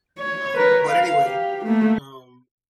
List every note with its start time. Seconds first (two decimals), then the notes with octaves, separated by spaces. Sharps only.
0.19 C#5
0.57 A#4 B4
0.87 F5
1.25 G4
1.66 A3 A#3